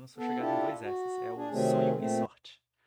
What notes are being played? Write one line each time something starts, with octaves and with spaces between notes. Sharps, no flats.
B3 A4
D4 E4 F4 G4 A4
F#4
D4 G#4
C3 D#3 F#3 A3 C4 G#4
A#2 A3 C4